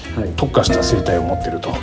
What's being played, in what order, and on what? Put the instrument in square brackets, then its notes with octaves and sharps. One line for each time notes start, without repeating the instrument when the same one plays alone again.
[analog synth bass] E2
[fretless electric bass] A#1 C4 [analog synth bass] E2 [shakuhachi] F4 [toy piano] A#4 D#5 E5
[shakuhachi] F5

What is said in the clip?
はい。特化した生態を持ってると。